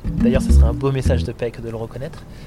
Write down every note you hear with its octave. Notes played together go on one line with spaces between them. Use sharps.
E3 D4
G#3 A#3
F#3 A#3
C#2
D4
E2